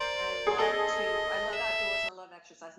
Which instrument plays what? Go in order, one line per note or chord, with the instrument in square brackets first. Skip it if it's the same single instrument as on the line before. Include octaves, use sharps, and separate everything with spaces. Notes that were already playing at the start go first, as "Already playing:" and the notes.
Already playing: [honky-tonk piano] A#4 C5 [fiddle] D5
[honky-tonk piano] G#4
[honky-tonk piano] A4 [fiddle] D#5
[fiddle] E5